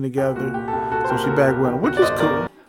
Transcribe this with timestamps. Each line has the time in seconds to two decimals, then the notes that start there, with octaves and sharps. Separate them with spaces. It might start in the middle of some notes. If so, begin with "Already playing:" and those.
0.17 C2 G4
0.36 A#2 F#4
0.54 A#2 G4
0.68 A4
0.73 C2 G4
0.91 C2 F#4 A4
1.04 C5
1.09 A#2 G4 A#4
1.24 A#4
1.28 A#2 F#4 A4
1.47 C2 G4
1.65 D#3 G4
1.83 G1 F#4
1.97 D5
2.02 G2 C5 D#5
2.20 G1 A#4 D5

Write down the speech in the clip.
together. So she back with him, which is cool.